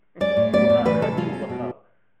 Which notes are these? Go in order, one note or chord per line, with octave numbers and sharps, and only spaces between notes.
G#3 D5
A2
B3 D5
A2
E3 B4
C3 A4
G#3 F4
C4
B2